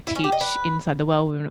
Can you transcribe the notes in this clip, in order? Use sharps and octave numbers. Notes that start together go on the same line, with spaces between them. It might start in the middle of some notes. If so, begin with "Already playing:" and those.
E4
C#4
G4
D#5
B4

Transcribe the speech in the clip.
teach inside the Well